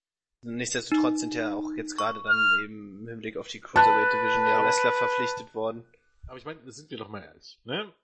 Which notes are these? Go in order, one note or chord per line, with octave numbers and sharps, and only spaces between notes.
D#4
C#6
F6
B4 A5 F#6